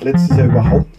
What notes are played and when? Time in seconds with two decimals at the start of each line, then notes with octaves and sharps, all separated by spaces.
0.14 F3
0.30 G#2 D3 D#3 C4
0.49 A2 D#3
0.64 C#2 E3 F#3 G3